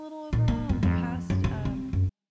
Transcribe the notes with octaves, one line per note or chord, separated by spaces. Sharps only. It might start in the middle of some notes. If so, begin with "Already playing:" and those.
A#2
A#3
F2
F2
F#2
C3
C4
F#2